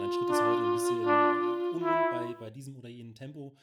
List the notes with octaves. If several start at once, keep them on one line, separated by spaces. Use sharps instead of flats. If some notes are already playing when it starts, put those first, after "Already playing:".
Already playing: F4
D4
D4
E4